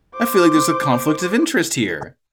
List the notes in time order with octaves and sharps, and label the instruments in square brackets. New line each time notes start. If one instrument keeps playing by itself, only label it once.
[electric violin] C5 D6